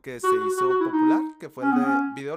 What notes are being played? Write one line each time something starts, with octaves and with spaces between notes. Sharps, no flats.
F#4
F#4
F#4
F#4
E4
D#4
C#4
B3
C#4